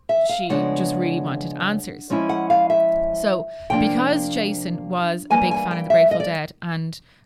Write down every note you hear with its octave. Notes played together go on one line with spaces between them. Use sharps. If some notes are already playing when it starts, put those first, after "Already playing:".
E5
F5
C#3 F3 G#3 B3 D4 F#5
F3 G#3 C#4 E4
F#5
F5
E5
C3 F3 A#3 D4 G5
E3 G3 A#3 G#5
G#5
G5
E5
D#5
D5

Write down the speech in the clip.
she just really wanted answers. So, because Jason was a big fan of the Grateful Dead and